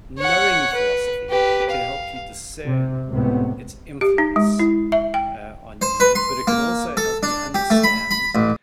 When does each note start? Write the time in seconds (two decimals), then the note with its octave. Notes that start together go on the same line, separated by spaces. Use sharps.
0.18 C#5 F#5
0.75 B4
1.30 G4 B4
1.70 F5
2.66 C3
3.09 C#2 A2 C3 B3
4.01 G4
4.18 D#4
4.36 G#3
4.59 E4
4.92 E5
5.14 G5
5.82 C5
6.00 B4
6.15 C6
6.47 A#3
6.97 A4
7.23 D4
7.54 G4
7.70 A3
7.84 B5
8.11 B5
8.35 A1